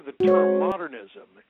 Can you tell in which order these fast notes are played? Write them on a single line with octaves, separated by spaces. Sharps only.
F#4 G#3 C#5 C5